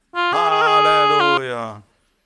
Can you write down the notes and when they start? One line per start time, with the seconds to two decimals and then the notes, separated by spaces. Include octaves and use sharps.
0.15 F4
0.33 G#4
0.50 G#4
0.61 A#4
0.67 G#4
1.20 F4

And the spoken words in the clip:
Halleluja.